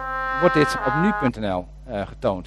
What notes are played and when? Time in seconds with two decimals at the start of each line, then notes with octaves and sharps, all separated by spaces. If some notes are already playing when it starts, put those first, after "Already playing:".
Already playing: C4
0.79 G#3